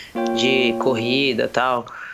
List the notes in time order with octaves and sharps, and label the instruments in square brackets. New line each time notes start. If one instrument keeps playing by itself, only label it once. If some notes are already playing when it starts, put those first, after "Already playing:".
[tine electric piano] A#3 F4 C#5 G5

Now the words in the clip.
de corrida tal.